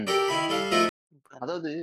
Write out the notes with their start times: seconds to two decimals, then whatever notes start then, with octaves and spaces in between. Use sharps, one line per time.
0.07 G4 A4 A#4 D5
0.28 D#3 E4 B5
0.49 G3 A4 F5
0.71 F3 A3 D#4 F4 A#4 E5